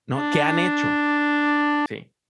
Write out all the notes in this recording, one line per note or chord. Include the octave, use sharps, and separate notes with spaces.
D4